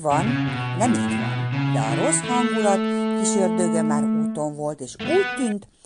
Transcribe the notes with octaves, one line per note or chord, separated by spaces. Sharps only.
C#3
B2
C#3
B2
A2
A2
B2
C#3
C#3
E3
A3
A3
B3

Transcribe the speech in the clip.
van, nem így van, de a rossz hangulat kísérdőge már úton volt, és úgy tűnt,